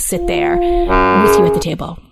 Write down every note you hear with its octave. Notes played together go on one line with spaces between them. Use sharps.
F4
F#2 F#3
G#4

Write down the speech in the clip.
sit there with you at the table.